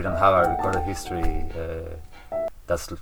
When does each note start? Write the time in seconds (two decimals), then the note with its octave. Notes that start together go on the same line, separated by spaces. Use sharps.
0.06 D#5
0.11 E5
0.37 F#5
0.43 G5
0.59 A5
0.75 G5
1.05 F#5
2.32 E5